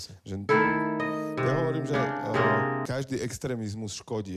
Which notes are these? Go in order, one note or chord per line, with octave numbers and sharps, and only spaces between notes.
D#3 A3 E4 A4
D#5
C3
C#3 D4
C3 G#3 A#3